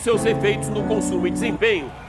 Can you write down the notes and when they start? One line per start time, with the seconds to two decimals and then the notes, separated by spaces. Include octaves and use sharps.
0.13 C#3 E3 A3 C4
0.77 F#3 B3 D4
1.41 E3 A3 D4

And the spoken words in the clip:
seus efeitos no consumo e desempenho,